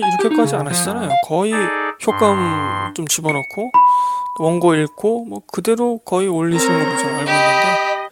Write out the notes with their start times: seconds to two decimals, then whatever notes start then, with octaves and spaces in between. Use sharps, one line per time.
0.02 G#5
0.19 G4
0.31 D#4
0.44 C#3
0.71 F3
0.85 F#2
1.10 F5
1.52 D#4 G#4 A4 D5
2.08 G2 C6
3.29 C#7
3.74 B5
6.53 C4 A#4 C#5 A#5
7.26 G4 D#5 B5